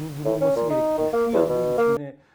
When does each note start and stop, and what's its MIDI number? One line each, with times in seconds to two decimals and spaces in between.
0.25 0.35 45
0.41 0.53 61
0.56 0.67 46
0.70 0.95 63
0.98 1.08 51
1.13 1.26 58
1.33 1.44 40
1.49 1.75 47
1.77 1.95 58